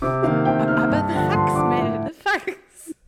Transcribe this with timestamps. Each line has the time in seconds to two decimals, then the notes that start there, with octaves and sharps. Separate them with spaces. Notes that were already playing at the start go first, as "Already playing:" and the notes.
0.02 C3 D6
0.24 D#3 A#3 F5
0.45 C3 G5
0.67 D#3 A#3 F6
0.78 D#6
0.89 G2
1.12 D3 F3
1.33 G2 C6
1.55 D3 F3 D6
1.77 A2